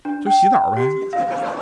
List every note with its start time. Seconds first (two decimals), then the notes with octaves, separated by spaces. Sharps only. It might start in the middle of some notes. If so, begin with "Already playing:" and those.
0.05 D4
0.27 G5
0.77 G4
1.13 F5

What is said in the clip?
：“就洗澡呗。”